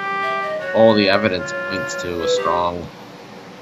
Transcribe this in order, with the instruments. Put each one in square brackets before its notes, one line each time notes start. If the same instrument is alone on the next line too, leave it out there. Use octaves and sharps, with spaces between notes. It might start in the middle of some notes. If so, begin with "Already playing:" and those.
Already playing: [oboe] G4
[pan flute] E5
D#5
[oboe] F#4 [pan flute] C#5
[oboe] F4
[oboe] E4 [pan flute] B4
[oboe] D#4 [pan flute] G4